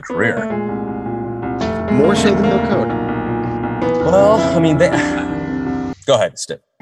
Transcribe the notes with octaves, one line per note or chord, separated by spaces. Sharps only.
B3
A#3
A3
A#2 G#3
C2
C2
A#2
A#2
C2
F1 A3
F1
G#3
D3
A#3
F2 A3
F1
A#3
F1
A#2
B1
B1
A#2
A#2
B1
E3 B3
F1
C#3
F2 E4
E3
F1
C2 D4
C2
D#3
C3
C2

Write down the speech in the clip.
career. More so than No Code. Well, I mean, they. Go ahead, Stip.